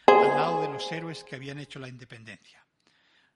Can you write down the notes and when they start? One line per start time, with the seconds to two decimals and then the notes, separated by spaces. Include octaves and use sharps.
0.08 G#4 C5